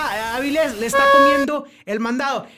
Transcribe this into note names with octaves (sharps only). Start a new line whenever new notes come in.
C#5